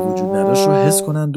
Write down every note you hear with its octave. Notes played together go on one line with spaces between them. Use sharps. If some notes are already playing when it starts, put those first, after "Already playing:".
Already playing: F#3
G3